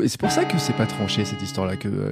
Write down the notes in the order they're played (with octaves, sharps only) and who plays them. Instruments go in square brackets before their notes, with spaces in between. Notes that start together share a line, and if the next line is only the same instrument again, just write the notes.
[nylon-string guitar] C#3 D#4 [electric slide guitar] G3 A4 A5 [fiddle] G#4 [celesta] F#5 G6